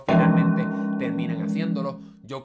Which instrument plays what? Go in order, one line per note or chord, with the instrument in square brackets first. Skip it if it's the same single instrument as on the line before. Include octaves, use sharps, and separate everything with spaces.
[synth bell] E3 F3 G#3 C#4